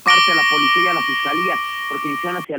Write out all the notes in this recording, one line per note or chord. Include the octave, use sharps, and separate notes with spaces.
C#6 D6 A#6 D7 F#7 G7